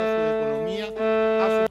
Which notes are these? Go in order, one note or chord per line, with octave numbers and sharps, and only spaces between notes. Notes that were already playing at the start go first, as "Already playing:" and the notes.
Already playing: A3
A3